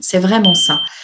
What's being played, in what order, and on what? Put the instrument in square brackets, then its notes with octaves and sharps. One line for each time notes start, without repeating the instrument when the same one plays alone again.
[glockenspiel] G7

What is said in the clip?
C'est vraiment ça.